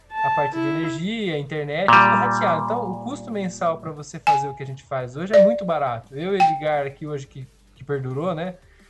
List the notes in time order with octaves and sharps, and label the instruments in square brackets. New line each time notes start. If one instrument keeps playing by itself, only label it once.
[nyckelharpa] A5
E4
[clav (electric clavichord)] A#2 G3
[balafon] G#5
D5
G5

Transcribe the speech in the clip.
a parte de energia, a internet, é tudo rateado. Então, o custo mensal para você fazer o que a gente faz hoje é muito barato. Eu e Edgar aqui hoje que, que perdurou, né?